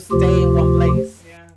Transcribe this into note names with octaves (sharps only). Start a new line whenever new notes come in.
D2 C3 F3 F4 G4